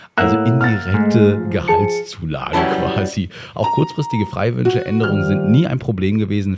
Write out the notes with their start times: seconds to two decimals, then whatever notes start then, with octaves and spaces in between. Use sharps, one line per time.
0.18 A2 A#3 E5 F#5 F#6
0.61 F6 A6
0.94 G#2 G#3 A3
1.36 F3
1.68 G#4 A5 C#7
2.53 F#3 G3 C#4 E4 B4 A5
3.64 A#5
4.65 F#4
5.03 D#3 F3 G3 F6